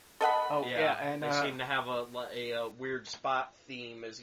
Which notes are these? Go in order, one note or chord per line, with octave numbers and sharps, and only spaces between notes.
A4 D#5 F#5 B5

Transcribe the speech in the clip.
Oh yeah, and they uh, seem to have a, a, a weird spot theme as